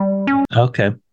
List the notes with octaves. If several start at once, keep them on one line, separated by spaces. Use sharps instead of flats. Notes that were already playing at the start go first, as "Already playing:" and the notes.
Already playing: G3
C#4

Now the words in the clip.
Okay.